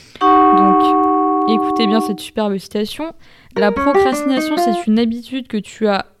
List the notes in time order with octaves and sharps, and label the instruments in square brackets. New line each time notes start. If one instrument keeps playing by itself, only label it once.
[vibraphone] D#4 G4 F#5 C#6
[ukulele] A#4
C#4
G4
D4
D#4
F4